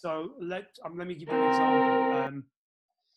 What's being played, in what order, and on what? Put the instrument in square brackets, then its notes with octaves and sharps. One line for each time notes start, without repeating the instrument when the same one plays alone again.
[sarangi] C4 [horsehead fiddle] A#4